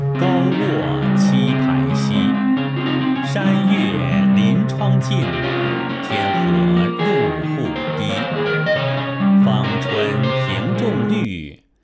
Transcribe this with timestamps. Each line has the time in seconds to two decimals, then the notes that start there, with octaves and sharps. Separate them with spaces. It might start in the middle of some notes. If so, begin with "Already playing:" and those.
Already playing: C#3
0.15 C4
0.21 F4
0.37 C#3
0.52 D#4
0.58 C#3
0.81 C#3
1.02 G3
1.25 C#3
1.47 C4
1.69 C#3
1.90 G#3
2.14 C4
2.34 C4
2.57 C#3 C#4
2.76 C4 F4
2.86 D#4
3.01 C4
3.15 C#4
3.23 C#3
3.40 D#4
3.45 G3 C#4
3.67 C#4
3.75 D#4
3.90 C3
4.11 G3
4.34 C3
4.55 C3
4.78 C3
5.01 C3
5.22 C3 F4
5.33 G4
5.42 C#4 F4
5.66 A#3
5.89 C#4
6.10 C#4 G4
6.33 F3
6.54 A#3
6.76 A#3
6.99 D#3 G#4
7.21 D#3
7.43 D#3
7.65 A#3
7.76 C5
7.87 D#3 A#4
8.09 A#3 C#5
8.16 C5
8.31 D#3 G#4
8.46 A#4
8.53 D#3
8.66 D#5
8.75 C3 C#5
8.97 C#4
9.20 G3
9.42 C3
9.64 C#4 A#4
9.85 C#4 A#4
9.93 G#4
10.08 C3
10.23 C5
10.30 C3
10.52 A#2
10.75 G#3
10.97 A#2